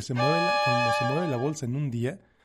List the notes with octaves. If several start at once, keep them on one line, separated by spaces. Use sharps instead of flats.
D5 G#5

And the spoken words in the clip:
se mueve, como se mueve la bolsa en un día,